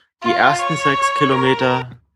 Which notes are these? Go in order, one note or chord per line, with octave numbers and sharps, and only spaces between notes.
F4
C#5
A#4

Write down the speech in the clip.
die ersten 6 Kilometer